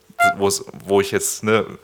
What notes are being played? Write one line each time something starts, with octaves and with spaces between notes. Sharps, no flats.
F5